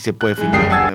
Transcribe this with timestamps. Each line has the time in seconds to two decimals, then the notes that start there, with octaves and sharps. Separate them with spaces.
0.21 F#6
0.38 E3 G#3
0.52 F#1 C#2 G3 G4 D#6 C7
0.70 F#5 G#5 A5 E6 G#6 A6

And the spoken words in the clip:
se puede filmar o no.